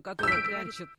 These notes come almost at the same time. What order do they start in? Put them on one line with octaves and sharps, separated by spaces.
G6 E6 B6 D7